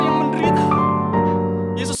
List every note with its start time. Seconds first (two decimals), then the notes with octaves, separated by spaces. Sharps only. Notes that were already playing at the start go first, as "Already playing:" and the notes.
Already playing: D3 A3 C4 F#4 C6 D6
0.08 A#5
0.43 G2 D3 F#3 A3 A5
0.71 D6
0.78 C6
1.13 G2 F#3 A#3 A#5